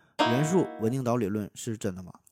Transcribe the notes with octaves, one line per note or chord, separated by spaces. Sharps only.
A#3 D#4 E4 F#4